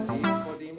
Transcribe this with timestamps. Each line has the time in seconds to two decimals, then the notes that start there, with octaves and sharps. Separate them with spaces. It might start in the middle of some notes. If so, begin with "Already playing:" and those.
Already playing: A3
0.09 A#2
0.24 G3 E4 E5